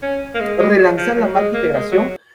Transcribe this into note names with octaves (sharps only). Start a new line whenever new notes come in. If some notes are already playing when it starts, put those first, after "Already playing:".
C#4
A#3
G#3
G#3
F#3
F3
F#3
G#3
A#3
G#3
F#3